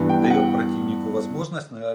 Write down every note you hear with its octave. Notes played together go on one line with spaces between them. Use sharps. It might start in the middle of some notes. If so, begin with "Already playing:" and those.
Already playing: G2 E3 B3
G5
G5
F#5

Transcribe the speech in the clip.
дает противнику возможность